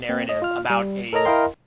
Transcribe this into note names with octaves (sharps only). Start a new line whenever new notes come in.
A#3 C4
D#5
F4 F6
G3
A4 A#4 C#5 D#5 A#5
E4 A#4 D#5 F5 G5 C6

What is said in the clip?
narrative about a,